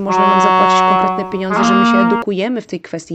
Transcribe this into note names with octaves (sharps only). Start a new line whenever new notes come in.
F#3
G#3
A#3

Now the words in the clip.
można nam zapłacić konkretne pieniądze, że my się edukujemy w tej kwestii.